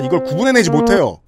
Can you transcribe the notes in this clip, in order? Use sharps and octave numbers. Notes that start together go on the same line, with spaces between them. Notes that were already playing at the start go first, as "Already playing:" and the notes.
Already playing: C4
A#3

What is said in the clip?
이걸 구분해내지 못해요.